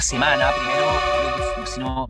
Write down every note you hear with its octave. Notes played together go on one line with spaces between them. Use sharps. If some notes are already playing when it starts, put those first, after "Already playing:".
F#4 D5 D#6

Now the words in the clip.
semana. Primero, creo que si no,